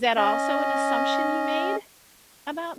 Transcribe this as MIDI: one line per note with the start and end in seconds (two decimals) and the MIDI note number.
0.17 1.76 61
0.17 1.76 75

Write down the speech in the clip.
that also an assumption you made about